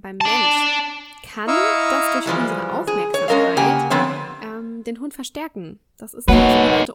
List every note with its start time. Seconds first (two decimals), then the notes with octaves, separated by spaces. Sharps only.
0.21 D5 A5
1.47 E4 D#5 F5 A#5 C#6 E6
2.26 E3 F3 G3 G#3
2.87 G#4
3.14 C#5
3.28 G#3 C#4 A#4 D#5 F5
3.57 C#3 A#3 G4 F#5 G#5
3.90 D3 F3 B3 C4 C#5
6.28 F#3 A#3 D#4 B4 F#5